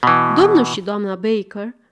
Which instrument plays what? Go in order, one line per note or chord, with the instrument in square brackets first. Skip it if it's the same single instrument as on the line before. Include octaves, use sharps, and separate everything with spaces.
[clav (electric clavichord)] B2 E3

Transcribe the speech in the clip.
Domnul și doamna Baker